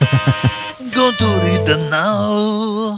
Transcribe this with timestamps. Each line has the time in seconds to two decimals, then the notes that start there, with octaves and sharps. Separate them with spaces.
0.02 D#4 C5 D#5
0.93 D5
1.20 G2 A3 B4